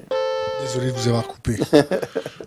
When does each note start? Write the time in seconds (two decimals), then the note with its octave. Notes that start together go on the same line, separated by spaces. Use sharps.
0.11 A4 C5
0.95 G4